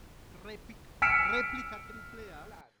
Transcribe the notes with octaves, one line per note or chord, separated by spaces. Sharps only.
E6 F6 B6 C#7 D7 E7